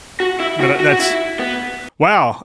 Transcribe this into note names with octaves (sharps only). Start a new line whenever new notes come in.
F#4
E4
F#4
F#4
F#4
E4
B3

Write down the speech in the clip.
but that's wow.